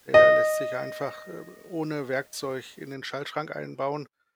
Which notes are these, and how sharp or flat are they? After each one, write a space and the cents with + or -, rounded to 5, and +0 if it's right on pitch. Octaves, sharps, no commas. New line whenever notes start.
D#5 -10